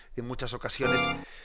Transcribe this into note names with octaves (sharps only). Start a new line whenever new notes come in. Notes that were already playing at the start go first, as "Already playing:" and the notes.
F#1 F3 B3 F5 D6 F6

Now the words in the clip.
en muchas ocasiones,